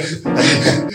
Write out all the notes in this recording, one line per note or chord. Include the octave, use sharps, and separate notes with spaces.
D3 F3 A#3 B3 C#4
D4
C#4 D#4
C#4 D#4
D4 E4